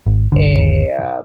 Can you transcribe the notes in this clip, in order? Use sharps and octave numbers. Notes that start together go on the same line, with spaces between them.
G#1
G1 C2 D3
G1 D#2